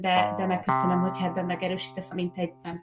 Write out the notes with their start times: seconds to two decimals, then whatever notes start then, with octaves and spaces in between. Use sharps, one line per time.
0.17 G#2
0.69 C3